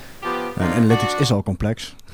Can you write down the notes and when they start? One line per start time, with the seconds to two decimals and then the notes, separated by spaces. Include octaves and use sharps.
0.23 F3 B3 G4
0.60 A#2 D3 F3 D#4 F4
0.89 D4 F#4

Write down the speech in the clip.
En analytics is al complex.